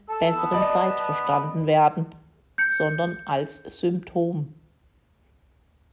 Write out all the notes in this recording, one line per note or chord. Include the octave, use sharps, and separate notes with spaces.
A4 A5 E6
B3
D5 D#5 B5
G6 C#7